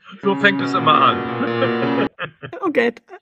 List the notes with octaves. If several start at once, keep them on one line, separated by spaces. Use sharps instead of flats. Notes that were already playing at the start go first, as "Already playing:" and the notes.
C#3
C#3
B2
A#2
B2
B2
A#2
A#2
B2
C#3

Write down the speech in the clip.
so fängt es immer an. okay.